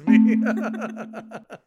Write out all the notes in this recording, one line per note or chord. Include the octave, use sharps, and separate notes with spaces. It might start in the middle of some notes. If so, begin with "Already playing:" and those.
A3 C4